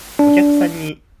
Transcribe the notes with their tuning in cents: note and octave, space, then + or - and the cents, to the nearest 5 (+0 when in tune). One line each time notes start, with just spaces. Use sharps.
D4 -20